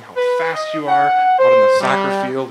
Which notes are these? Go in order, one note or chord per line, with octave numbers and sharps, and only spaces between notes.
B4
D#5
F#5
C5
G3